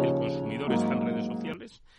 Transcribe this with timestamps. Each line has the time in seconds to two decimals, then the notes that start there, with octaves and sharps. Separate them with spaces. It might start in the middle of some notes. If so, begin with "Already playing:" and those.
Already playing: D#2 C#3 F3 C#5
0.68 G#2 F#3 A#3